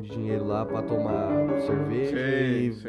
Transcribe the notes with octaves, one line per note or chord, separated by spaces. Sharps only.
C#3 B4
G3 C#4 C#5
C#3 B4
B4
E3 G3 C#4 C#5
C#3 D4 D5
E3 G3 E4 E5
D3 D4 D5
G3 C#4 C#5
D3 C#4 C#5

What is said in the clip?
de dinheiro lá pra tomar cerveja Sim,